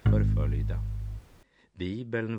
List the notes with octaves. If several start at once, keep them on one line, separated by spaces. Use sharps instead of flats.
G#1